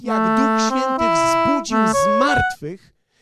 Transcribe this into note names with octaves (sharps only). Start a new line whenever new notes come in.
A3
C4
E4
A3
C#5
F#5